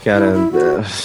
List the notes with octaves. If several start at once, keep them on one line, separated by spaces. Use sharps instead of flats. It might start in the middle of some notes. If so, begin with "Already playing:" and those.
E4
E4
F#4